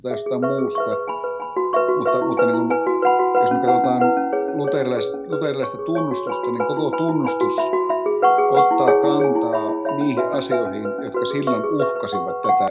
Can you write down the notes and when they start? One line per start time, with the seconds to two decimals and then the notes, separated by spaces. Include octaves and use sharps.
0.10 G#4 E5
0.26 G#4
0.42 B4 E5 C#6
0.58 G#4
0.75 B4 E5 C#6
0.91 B4
1.08 G#5 B5
1.24 B4
1.40 G#5 B5
1.56 F#4
1.73 B4 E5 C#6
1.89 F#4
2.05 B4 E5 C#6
2.21 E4
2.37 B4 G#5
2.53 E4
2.70 B4 G#5
2.87 F#4
3.02 B4 F#5 B5
3.19 F#4
3.35 B4 F#5 B5
3.51 C#4
3.67 E4 B4 F#5
3.84 C#4
4.00 E4 B4 F#5
4.17 C#4
4.33 G#4 C#5
4.48 C#4
4.64 G#4 C#5
4.81 C#4
4.97 G#4 B4
5.14 C#4
5.30 G#4 B4
5.46 G#4
5.62 C#5 G#5 C#6
5.79 G#4
5.95 C#5 G#5 C#6
6.11 F#4
6.27 B4 G#5 B5
6.43 F#4
6.60 B4 G#5 B5
6.77 E4
6.93 B4 G#5 B5
7.09 E4
7.25 B4 G#5 B5
7.41 F#4
7.58 E5 B5
7.73 F#4
7.89 E5 B5
8.06 G#4
8.22 B4 F#5 C#6
8.38 G#4
8.54 B4 F#5 C#6
8.71 E4
8.87 G#4 C#5 G#5
9.04 E4
9.20 G#4 C#5 G#5
9.35 E4
9.53 C#5 E5 B5
9.69 E4
9.85 C#5 E5 B5
10.01 C#4
10.17 F#4 B4 E5 G#5
10.33 C#4
10.50 F#4 B4 E5 G#5
10.66 C#4
10.82 F#4 B4
10.98 C#4
11.14 F#4 B4
11.31 G#4
11.47 B4 E5 C#6
11.63 G#4
11.79 B4 E5 C#6
11.96 B4
12.12 F#5 C#6
12.28 B4
12.44 F#5 C#6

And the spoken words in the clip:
tai jostain muusta, mutta, mutta niin kuin, jos me katsotaan luterilaista, luterilaista tunnustusta, niin koko tunnustus ottaa kantaa niihin asioihin, jotka silloin uhkasivat tätä